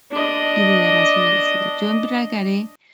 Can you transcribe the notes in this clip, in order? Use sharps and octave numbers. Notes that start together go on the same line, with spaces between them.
D4 D#5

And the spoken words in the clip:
Y le dará su merecido. Yo embriagaré